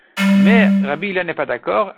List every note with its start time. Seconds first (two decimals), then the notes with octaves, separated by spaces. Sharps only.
0.18 G3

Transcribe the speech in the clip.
Mais Rabbi Ila n'est pas d'accord.